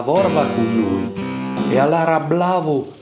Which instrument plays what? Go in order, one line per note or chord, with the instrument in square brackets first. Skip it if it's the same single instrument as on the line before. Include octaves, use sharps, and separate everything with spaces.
[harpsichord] G2 [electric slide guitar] A#3 F4
[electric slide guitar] G3 C4
[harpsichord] C#2